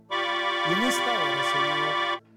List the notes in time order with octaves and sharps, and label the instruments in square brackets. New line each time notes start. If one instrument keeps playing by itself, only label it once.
[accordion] F4 G4 D5 B5 C#6 D6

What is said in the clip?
Y en esta hora, Señor,